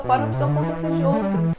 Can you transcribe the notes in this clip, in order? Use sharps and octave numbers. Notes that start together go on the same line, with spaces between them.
B2
A2
C3
D3
E3
A3
G3
E3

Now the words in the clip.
forma precisam acontecer de outras. Isso